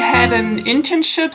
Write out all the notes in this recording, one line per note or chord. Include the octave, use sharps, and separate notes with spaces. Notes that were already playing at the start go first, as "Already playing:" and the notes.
Already playing: F4
F2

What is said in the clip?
had an internship